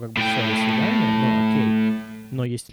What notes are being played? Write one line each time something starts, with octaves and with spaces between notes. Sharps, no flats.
A2 G5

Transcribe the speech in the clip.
как бы все, до свидания, ну, окей. Но есть